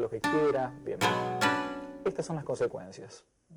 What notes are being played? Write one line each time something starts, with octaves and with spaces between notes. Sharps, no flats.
D4
B2 F#3 G#3 B3
C#4 D4 B4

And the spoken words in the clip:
lo que quiera, bien. Estas son las consecuencias.